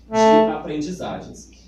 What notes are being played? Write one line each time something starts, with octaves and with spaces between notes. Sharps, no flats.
A3